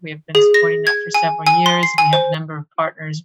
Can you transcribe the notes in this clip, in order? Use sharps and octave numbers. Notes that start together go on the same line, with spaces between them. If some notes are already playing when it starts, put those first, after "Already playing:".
G#4
A#6
G#6
G#5
G#5
C6
C7
G#5
C5